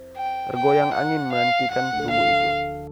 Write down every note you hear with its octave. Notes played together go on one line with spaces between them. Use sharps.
G5
G5
F#5
F5
F#5
F5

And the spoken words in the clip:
tergoyang angin menantikan tubuh itu.